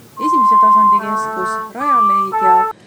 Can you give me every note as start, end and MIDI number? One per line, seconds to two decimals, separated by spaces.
0.18 0.97 84
0.98 1.66 57
1.80 2.25 86
2.31 2.67 69